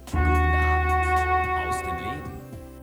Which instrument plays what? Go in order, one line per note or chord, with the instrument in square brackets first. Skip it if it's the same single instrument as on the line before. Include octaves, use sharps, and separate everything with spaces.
[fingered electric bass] D#2 D4 [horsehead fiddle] F#4